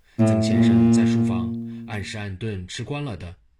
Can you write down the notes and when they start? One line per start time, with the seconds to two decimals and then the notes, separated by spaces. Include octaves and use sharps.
0.19 A2
0.49 A#2